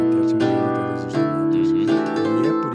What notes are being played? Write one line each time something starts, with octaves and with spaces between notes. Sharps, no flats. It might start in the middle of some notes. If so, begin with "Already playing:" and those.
Already playing: B2 A3 E4 A4
B2 G3 D4 G4
D3 A3 E4
E3 A3 D4 G4
F#4
G4
A4
C5
A4